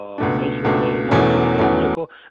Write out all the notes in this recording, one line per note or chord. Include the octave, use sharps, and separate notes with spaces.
C#2 B2 A3 D4
C#2 B2 A3 D4
E1 E2 B2 A3 C#4
E1 E2 B2 A3 C#4